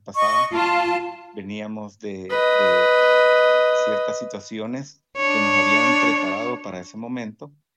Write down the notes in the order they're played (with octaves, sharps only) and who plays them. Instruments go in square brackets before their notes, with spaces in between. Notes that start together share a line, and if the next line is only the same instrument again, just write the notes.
[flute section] D#5 C#6
[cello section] F4 [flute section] A5
[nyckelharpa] B4 D#5
[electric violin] D4 C#5